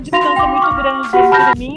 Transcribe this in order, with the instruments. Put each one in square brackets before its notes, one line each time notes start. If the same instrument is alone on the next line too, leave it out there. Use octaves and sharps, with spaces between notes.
[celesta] D#4 F#4 F5 C6 A#6 F7
G5 D6
C#6 F6
F#4 G4 F#5
A5 B5 F6 G6 A#6